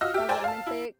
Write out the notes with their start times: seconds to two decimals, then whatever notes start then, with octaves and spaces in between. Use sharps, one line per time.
0.01 F4 F#4 D#5 E6 F6
0.14 G4 E5
0.28 A#4 C5 D5 G5 G#5 A6
0.44 F5 A5
0.67 E4